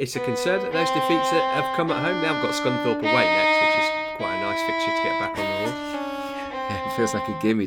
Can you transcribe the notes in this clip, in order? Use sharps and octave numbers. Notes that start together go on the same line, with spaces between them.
B3
C4
D4
D#4
E4
D#4
D4
C#4
C4